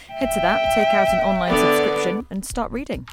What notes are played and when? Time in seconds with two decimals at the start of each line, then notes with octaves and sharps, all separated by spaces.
0.13 E5 G5
1.49 D3 B3 D5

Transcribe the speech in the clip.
Head to that, take out an online subscription, and start reading.